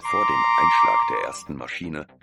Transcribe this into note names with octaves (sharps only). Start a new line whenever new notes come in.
A#5 C6 D6